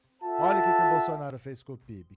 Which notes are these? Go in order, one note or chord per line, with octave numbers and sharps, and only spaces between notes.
F4 A4 E5 F#5 A5